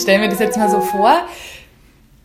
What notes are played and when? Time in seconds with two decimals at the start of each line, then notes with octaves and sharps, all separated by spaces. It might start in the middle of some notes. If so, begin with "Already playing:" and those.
Already playing: F4
0.16 F5
0.26 B4
0.37 F#5
0.51 F#5
0.59 F#4 G#5
0.91 F#4